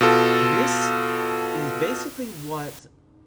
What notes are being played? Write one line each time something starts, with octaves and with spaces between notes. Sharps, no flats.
B2 F4 A4